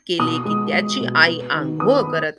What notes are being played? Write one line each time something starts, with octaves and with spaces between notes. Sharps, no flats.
B2 D#6
G#3
G#3
B2
B3
D#3
B3 D#6
B5
B3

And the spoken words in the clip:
केले की त्याची आई आंघोळ करत